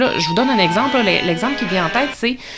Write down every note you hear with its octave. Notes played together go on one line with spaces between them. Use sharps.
A#5
A3
A2
B3
G#3
G3
C4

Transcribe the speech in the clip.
là, je vous donne un exemple. L'exemple qui vient en tête, c'est